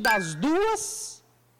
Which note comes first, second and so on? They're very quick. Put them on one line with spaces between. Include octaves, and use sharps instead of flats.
G6 G#6 D7